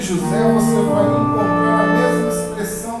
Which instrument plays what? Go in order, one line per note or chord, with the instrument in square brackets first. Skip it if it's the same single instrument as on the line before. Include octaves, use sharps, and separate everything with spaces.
[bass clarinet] D#3 [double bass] A#3
[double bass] A2 C3 [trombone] D4
[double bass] F3 [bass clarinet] A4